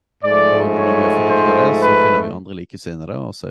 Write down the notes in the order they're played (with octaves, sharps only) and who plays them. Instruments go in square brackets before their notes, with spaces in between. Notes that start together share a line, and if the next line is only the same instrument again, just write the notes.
[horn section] G#2 F3 A3 D5
C#5
C5
B4